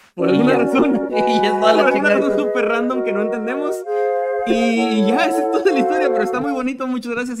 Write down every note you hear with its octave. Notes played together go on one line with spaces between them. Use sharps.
C#4 F#4 A#4 D5
F#4 B4 D#5 G#5
G#4 B4 D#5
F#4 A#4 D#5
G#4 C5 F5
E4 A4 C#5 F#5
F#4 A4 C5 F5